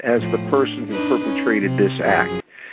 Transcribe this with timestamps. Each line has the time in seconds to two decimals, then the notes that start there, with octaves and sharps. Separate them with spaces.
0.17 A2 F3
0.51 D4
0.89 D4 D#4 B4
1.26 C#4
1.64 C3
2.02 F#2 F3 G#4